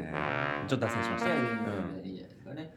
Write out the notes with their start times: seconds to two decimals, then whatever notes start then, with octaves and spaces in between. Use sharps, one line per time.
0.12 D2
0.82 A#2
1.21 A#3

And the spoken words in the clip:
ね。ちょっと脱線しました。いや、全然いいじゃないですかね。